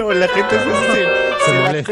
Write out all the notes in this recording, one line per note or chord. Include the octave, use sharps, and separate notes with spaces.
C5
A2 F#3 A3 B4
C5
B2 G3 A#3 C5
C#5
C5
B2 G3 A#3
D5
D#3 G#3 C#5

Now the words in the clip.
la gente Claro. se, se- se la molesta.